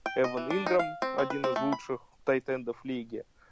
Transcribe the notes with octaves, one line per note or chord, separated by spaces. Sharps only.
G5
D#5
E3
D4
D#4
F5
C4
C4
B4
C4
A3
B5